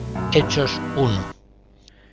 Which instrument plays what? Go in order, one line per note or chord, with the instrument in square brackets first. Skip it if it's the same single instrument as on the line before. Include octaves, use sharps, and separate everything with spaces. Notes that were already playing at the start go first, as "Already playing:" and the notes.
Already playing: [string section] C2 B2 F#3 A3
[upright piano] F#2
[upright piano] G2 [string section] E3 B3 D#4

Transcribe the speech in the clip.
Hechos 1.